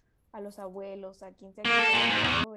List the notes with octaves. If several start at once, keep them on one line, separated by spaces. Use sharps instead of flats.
A#3
A4
A#2
G#2
E2